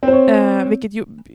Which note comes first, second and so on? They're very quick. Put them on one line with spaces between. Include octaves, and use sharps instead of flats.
C4 C5 C#5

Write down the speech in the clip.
Eh, vilket ju,